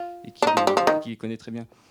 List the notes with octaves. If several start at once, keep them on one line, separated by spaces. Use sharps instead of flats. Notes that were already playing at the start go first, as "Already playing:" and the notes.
Already playing: F4
D4
D#4
F3
G3
F3
D#3